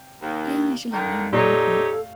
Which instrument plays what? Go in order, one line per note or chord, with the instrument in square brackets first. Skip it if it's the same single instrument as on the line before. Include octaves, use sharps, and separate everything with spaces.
[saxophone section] D#2
D3 D#3
[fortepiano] A#2 [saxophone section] D#4 C#5 [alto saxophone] G4 [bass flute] A4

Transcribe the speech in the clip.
恋爱是两个人的融合，